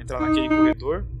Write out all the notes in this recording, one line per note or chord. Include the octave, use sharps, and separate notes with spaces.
D#4
D#4